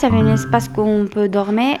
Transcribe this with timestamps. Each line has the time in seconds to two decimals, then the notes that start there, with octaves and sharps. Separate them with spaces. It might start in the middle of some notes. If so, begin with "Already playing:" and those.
0.10 G2
0.21 C#3
0.31 C3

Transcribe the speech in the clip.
Il y avait un espace où on peut dormir.